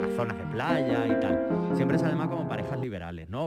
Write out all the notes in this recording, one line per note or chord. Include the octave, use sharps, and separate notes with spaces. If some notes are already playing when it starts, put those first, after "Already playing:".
Already playing: G3 A#3
C4 E4
A#3 C#4
C4 E4
C4 E4
F3 G#3
C#3 F3
C3 E3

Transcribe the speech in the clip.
las zonas de playa y tal. Siempre se ha llamado como parejas liberales, ¿no?